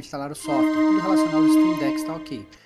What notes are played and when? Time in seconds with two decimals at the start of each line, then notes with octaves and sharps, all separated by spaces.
0.38 D#4 C6